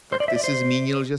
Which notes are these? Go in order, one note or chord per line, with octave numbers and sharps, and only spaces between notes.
C5
D5
E5
D5
C5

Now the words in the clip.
tak ty jsi zmínil, že